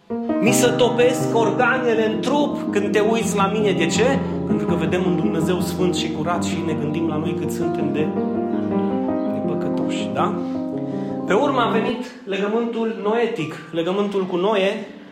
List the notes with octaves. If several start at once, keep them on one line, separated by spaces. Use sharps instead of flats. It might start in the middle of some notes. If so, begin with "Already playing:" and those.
A#3
D#4
C3
D#3
A#3
D#4
C3
D#3
A#3
D#4
G#2
F3
A#3
D#4
G#2
F3
G3
F2
F2
C#3
G3
F2
F2
C#3
G#3
F2
F2
D#3
G#3
F2
F2
D#3
A#3
G2
G2
F3
A#3
G2
G2
F3
A#3
F4
G#2
G3
A#3
F4
G#2
G3
C4
D#4
G#2
F3
C4
D#4
G#2
F3
C4
D#4
C#3
G3
C4
D#4
C#3
G3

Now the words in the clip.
Mi să topesc organele în trup când te uiți la mine. De ce? Pentru că vedem un Dumnezeu sfânt și curat și ne gândim la noi cât suntem de de păcătoși. Da? Pe urmă a venit legământul noetic, legământul cu Noe,